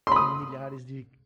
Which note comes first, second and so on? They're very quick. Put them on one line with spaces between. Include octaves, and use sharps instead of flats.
C6 B5 D#6